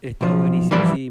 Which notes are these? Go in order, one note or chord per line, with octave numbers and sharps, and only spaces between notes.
B1 F3
E3 F3 G3 E4 B4 D5